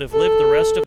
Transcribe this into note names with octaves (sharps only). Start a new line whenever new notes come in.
A4